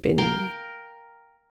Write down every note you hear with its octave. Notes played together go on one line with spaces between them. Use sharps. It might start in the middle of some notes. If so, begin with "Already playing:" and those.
A#4 F5 G5